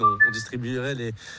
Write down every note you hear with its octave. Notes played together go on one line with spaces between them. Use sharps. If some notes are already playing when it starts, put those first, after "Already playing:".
D6
A6